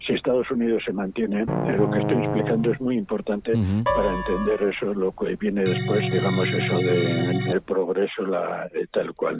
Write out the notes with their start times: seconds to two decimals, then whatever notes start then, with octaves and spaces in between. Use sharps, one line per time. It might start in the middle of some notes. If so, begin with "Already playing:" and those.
1.48 A#1 D3 F#3
1.78 G#2 C3 D#3 G#3
3.86 G1 C#5 D5 B5
5.66 A#2 C#3 F#3 F#4 F5 F#5